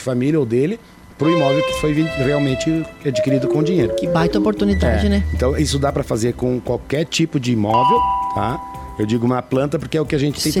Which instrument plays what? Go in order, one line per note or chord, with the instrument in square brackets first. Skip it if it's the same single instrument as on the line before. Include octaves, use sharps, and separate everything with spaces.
[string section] C5
E5
[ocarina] D#5
D5
F4
A4
F4
C#5
C5
G#4
D#4
[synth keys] D#2 B6
[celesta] G5 B5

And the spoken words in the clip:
família ou dele para o imóvel que foi realmente adquirido com dinheiro. Que baita oportunidade, é. né? Então isso dá para fazer com qualquer tipo de imóvel, tá? Eu digo uma planta porque é o que a gente tem Sim.